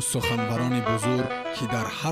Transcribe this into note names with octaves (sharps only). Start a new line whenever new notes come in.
A#4
B3
E3
B3
A3
D4
C3
B3
E4
A3
F#4
A3